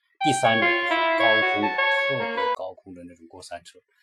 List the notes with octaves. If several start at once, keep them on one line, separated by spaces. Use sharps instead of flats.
G5
C#5
F4
E4
C#5
F#4
A5
C#5
A#3
B4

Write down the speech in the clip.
第三种就是高空的，特别高空的那种过山车。